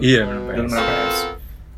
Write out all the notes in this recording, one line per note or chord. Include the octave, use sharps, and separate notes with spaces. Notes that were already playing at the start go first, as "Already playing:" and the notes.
B2
B3 C4 F4 F#4 A4 A#4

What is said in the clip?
iya menang Dulu PS menang PS.